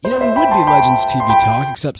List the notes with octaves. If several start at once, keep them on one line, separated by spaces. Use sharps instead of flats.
C5
C5 E5
G5 B5
A5 C6
G5 B5
C6
G5 B5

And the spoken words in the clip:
You know, we would be Legends TV Talk, except